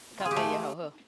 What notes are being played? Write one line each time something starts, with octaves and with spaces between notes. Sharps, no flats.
F4
G#4
G4
A3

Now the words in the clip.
咖啡也好喝。